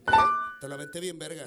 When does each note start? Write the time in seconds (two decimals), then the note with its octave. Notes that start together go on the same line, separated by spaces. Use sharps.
0.08 F#6
0.13 A5
0.18 D6